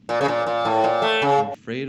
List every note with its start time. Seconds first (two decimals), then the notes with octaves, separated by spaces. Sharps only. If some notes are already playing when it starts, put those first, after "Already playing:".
0.09 A#2
0.21 C#3
0.28 A#2
0.47 A#2
0.65 A2
0.84 A#2
1.02 A3
1.22 C#3